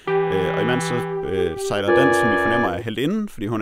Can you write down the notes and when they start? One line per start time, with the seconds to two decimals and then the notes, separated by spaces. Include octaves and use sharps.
0.07 E3 G4
1.88 F#2 F4 A#4 B4 D5 G#5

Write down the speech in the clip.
Øh, og imens så øh, sejler den, som vi fornemmer er helt inden, fordi hun